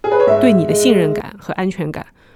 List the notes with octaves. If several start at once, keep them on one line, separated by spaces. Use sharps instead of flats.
G#4
B4
C#5
G#2 E5
G#3